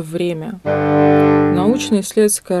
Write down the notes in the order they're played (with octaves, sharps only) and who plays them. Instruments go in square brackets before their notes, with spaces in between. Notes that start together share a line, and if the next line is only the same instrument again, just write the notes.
[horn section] G2 D3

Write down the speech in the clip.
время. Научно-исследовательская